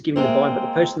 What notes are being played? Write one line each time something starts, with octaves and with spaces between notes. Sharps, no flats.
G#3 A#3 C4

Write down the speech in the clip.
giving the buy, but the person